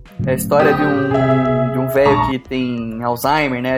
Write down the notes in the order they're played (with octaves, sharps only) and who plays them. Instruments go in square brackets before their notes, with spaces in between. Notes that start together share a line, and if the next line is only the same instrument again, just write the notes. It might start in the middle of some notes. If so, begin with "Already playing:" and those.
[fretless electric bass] A2 C#3 F#3
[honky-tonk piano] C4 G4 D#6
[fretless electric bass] C3 [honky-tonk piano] G#4 E5
[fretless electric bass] A#1 G#3 D4 [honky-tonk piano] A5 A#5 C#6